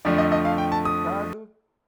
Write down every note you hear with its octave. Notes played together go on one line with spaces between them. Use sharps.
F2 D3 F3 A3 D5
D#5
D#5
F5
G5
A5
D#6